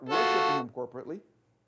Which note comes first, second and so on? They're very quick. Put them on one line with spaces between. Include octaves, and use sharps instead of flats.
A4 F#4 F4